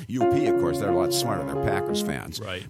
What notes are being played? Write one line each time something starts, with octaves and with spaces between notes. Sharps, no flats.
C#4 F4
C#4
F4
C#3
C#4
C#4 F4
C#3
C#3
C#3
G#4
G#4
G#3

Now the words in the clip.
UP, of course, they're a lot smarter. They're Packers fans, Right.